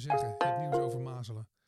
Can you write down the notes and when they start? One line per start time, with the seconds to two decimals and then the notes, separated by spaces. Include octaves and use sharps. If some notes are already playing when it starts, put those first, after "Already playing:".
0.10 G#4 F5 G#5
0.41 F3
0.72 F4 A#4 F5